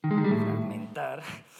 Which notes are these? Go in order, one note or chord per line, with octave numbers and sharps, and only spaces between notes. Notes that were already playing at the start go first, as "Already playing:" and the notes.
D#3
G#3
D#3
G3
A2